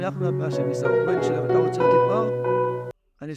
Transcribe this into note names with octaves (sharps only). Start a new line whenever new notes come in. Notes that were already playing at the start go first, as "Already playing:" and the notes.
Already playing: C#3
F#3
B2 C#5
F#3 A#4
F#4
B2 G#4
F#3 F#4
B2 B4
B2
F#3 B4